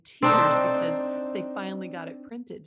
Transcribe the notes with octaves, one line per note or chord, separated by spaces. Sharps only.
C4 D4 D#4